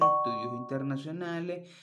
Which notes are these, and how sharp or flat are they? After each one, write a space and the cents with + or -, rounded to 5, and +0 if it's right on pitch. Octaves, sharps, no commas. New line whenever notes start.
D5 +35 F#5 +40 C#6 +0